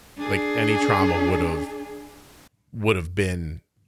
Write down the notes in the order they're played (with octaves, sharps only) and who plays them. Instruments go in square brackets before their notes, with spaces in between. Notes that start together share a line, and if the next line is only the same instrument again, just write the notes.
[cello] D4 G#4